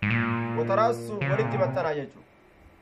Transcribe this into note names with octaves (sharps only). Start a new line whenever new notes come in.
G#2
A#2
C#3
C3
A#2
C3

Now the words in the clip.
wataraassu walitti maxxanaa jechu